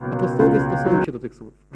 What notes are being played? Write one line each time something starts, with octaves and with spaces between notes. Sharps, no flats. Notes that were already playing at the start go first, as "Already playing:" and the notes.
Already playing: C#2 B2 F#3 A#3
C#2
F#3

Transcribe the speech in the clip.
Apostołowie stosują się do tych słów.